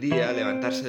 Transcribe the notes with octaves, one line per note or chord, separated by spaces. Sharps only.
E3 E4
C4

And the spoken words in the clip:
día, levantarse